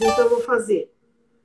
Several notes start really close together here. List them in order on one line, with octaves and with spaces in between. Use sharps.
A5 G5 D5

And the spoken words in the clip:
Então, eu vou fazer